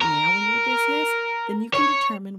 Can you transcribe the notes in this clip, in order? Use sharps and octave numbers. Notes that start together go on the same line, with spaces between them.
A#4
C#5